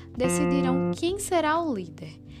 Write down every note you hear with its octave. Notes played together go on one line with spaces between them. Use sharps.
F3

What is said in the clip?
decidirão quem será o líder